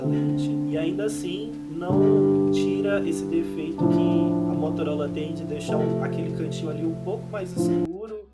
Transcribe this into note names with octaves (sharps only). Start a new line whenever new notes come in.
D3 A3 C4
G2 D3 G3
A2 F3 D4
C3 F3 A3
A2 F3 D4 F4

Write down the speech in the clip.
lente e ainda assim não tira esse defeito que a Motorola tem de deixar aquele cantinho ali um pouco mais escuro,